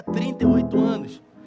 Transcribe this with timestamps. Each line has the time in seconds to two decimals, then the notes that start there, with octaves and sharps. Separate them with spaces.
0.07 F3 G#3 D4 G#4 B4
0.40 E2 B2 G#3 C4 E4
0.73 E3 G#3 C4